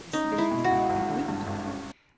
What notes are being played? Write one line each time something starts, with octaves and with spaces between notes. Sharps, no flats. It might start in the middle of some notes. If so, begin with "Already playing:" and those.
C#4 D#4
G#3
E4
B2
F#4
C#2
G#1
D3
G2
G#1
C#4